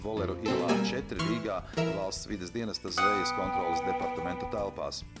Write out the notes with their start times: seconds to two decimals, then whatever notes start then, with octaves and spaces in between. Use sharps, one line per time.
0.17 F2
0.46 B2 C4 A4
0.68 G3 A#3 G#5 E6
1.19 E3 C6 C#6 F6
1.77 E3 A#4 E5
2.98 B3 F#5 G5 D#6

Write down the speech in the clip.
Voleru ielā 4 Rīgā valsts vides dienesta zvejas kontrolas departamenta telpās.